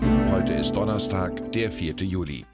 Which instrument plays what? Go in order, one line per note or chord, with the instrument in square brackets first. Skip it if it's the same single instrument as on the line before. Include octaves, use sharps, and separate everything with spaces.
[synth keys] C2 C3 A3 [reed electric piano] B3 D4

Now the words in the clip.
Heute ist Donnerstag, der 4. Juli.